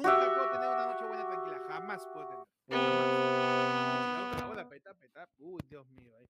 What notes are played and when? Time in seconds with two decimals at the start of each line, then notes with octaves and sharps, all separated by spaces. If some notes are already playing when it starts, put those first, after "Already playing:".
0.04 F#4 G4 E5
2.71 C3 B3